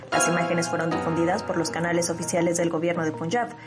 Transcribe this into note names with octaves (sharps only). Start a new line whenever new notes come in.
B3 E4 F#4 C5 F5 G#5 F6
F#2 B2 B3 D#5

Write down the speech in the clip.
Las imágenes fueron difundidas por los canales oficiales del gobierno de Punjab.